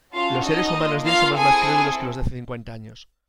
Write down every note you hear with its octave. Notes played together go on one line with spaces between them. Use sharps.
C#4 F4 F#4 A4 F5
D#4 D#5
A#3 D4 F4
F4 F5
C4 E4 G#4 A4 G#5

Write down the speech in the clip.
los seres humanos de hoy somos más crédulos que los de hace 50 años.